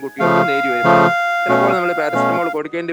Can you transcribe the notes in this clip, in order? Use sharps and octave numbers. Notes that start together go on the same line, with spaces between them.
C#3 F3 A3 F5
C#3 F3 A3
B2 A3 C#4
B2 A3 C#4